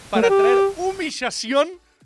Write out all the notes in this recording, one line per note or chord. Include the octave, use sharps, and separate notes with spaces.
A3
A#4
G4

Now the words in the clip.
para traer humillación